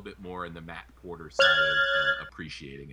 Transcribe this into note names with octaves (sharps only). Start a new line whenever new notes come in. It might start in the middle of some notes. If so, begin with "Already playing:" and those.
C#5 F6 F#6 G#6 A6